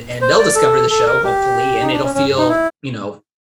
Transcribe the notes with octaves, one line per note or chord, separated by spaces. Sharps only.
C5
D5
A4
A4
A#4
G4
D#4
D4
C#4
C#4
D#4
E4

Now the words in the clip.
and they'll discover the show hopefully, and it'll feel you know